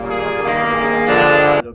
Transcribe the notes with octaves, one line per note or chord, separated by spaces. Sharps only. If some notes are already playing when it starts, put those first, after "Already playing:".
Already playing: A#2 G3 A#3
G#4
G2 D#3 A#3
G#4
G2 D3 F3 G#3 D4